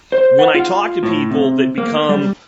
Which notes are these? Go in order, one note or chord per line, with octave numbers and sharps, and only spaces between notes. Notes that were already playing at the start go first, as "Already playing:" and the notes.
C5
F#5
F4
A2
C3
A#3
G3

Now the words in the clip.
when I talk to people that become